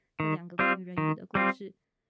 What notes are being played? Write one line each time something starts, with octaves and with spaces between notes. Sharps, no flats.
D#3
G3 C4 F4
D#3
G3 C4 F4